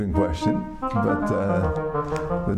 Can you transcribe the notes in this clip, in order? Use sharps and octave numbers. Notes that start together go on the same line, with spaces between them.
D#4
D#4
C4
A#3
D4
G#3
F3
D#3
D#3
D3
D#3
F3